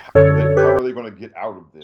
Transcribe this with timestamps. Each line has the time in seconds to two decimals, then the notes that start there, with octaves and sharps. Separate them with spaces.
0.15 F#2 D3 A4 C#5
0.57 G4 B4